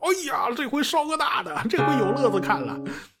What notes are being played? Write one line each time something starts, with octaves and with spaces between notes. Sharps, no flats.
C#3 C#4 D4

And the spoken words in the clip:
哎呀，这回烧个大的，这回有乐子看了。